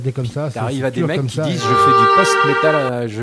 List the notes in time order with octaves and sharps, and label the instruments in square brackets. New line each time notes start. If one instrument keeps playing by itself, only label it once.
[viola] G4 A#4